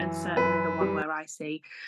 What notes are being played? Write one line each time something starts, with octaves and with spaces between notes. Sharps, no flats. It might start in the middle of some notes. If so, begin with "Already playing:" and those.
Already playing: F#2 E3
F#2 B4
G3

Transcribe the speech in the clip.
And certainly the one where i see